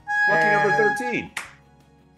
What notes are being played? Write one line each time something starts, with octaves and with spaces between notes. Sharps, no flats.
G#5